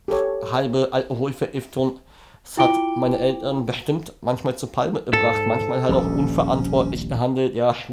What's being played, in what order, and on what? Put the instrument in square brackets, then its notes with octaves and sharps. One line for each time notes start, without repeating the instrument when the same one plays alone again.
[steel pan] G4 A4 C#5
[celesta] E4 F4 G5 D6 D7 G7
[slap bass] G#2 [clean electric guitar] A4
[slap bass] D#1 A#1 G3 [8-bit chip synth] F3 C#4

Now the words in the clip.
halbe Alkoholvergiftung. Das hat meine Eltern bestimmt manchmal zu Palme gebracht, manchmal halt auch unverantwortlich gehandelt, ja,